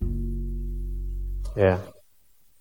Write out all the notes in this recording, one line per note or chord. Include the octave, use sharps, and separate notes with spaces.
F#1 F4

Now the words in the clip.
É.